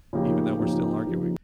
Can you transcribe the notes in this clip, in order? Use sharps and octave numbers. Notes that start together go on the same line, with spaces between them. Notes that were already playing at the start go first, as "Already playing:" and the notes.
C#3 F3 A#3 D#4 G4
C#3 F3 A#3 D#4 G4
C#3 F3 A#3 D#4 G4